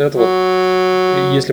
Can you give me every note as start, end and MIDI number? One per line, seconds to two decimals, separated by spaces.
0.14 1.48 54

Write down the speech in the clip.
это вот, если